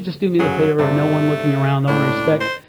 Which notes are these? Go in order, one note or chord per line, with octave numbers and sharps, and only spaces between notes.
G1 F#2 F#3 G#4
G2 C3 A3 D4
C#2 A2 D4
C5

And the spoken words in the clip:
just do me the favor of no one looking around? I want to respect